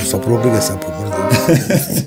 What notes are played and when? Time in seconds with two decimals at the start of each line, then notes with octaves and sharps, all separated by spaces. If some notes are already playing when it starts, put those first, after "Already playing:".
Already playing: C3
0.31 D#3 G#3 C4
0.70 D#3
1.08 G3 C4 D#4